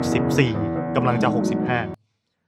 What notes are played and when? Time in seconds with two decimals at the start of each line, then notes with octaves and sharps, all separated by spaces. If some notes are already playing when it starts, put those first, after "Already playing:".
Already playing: F#1 E2 B2
0.12 C#3
0.33 E2
0.55 E2
0.76 E2
0.97 A3
1.19 G#2
1.40 F#3
1.61 E2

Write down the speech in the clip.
64กำลังจะ 65